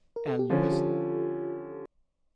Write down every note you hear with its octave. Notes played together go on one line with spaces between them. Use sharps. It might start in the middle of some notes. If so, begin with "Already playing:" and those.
A#4
A4
G4
D3 F3 C#4 F4
A4
G4
F4